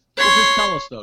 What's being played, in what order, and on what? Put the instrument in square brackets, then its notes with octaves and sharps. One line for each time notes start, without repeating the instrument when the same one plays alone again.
[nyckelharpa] C#5 C6